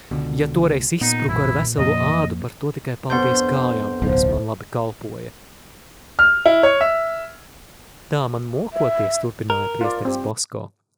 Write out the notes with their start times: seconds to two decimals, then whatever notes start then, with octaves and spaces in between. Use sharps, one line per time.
0.11 C#2 B2 D3
1.01 A#2 B3 D#4
1.28 B1 F#2 E3 E4
1.78 F2 F3 A#3 D#5
3.10 F2 B3 D4 C6 G6
4.02 D1 B1 F3
6.19 F6
6.46 E4
6.63 C#5
6.81 E5
8.73 E5
9.50 A#4
9.81 F4 D5
10.05 C4 G4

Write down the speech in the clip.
ja toreiz izspruka ar veselu ādu par to tikai paldies kājām, kuras man labi kalpoja. Tā man mokoties, turpināja priesteris Bosko,